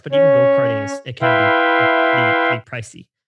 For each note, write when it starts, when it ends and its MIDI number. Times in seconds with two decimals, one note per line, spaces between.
0.12 0.93 61
0.12 0.93 73
1.22 2.52 64
1.22 2.52 71
1.22 2.52 76
1.22 2.52 77
1.22 2.52 79
1.22 2.52 84